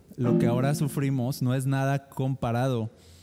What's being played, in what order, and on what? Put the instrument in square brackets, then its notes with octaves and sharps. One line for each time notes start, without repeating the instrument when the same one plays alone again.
[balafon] E3 F3 A3 C4 D#4 F4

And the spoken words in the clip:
lo que ahora sufrimos no es nada comparado